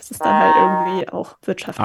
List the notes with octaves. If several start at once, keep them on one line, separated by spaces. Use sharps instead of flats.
D#3